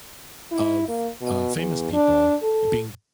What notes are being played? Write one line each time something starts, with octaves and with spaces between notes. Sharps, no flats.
E4
A#3
B2
E2
D4
A4